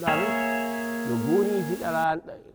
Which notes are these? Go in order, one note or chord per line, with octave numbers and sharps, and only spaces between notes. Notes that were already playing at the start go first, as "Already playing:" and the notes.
A#3 G#4 C#5 E5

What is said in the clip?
في. يقوني في الان